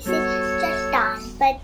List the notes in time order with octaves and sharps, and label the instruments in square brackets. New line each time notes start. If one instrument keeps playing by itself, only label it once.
[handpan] G3 B3 F#4 [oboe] A4 [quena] C#5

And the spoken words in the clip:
से चट्टान पर